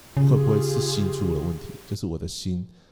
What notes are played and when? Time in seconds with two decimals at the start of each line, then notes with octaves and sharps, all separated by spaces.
0.17 C#3 F4 G4 G#4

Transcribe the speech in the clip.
会不会是心出了问题？就是我的心